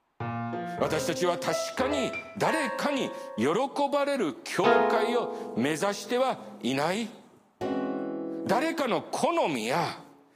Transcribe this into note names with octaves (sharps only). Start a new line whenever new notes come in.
A#2
F3
E1
C4
E5
E2
E5
D7
C5 C#5 A5 A#5
A3 B3 F4 G#4 A#4
E3 G#3 C4 C#4 F#4